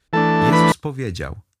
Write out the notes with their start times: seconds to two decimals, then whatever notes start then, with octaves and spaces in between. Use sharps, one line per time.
0.13 E3 A3 D4 A4 A5
0.52 B4 B5